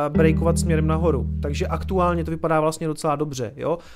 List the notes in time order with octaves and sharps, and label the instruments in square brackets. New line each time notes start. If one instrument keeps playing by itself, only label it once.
[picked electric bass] D#2 G3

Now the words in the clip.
breakovat směrem nahoru. Takže aktuálně to vypadá vlastně docela dobře, jo.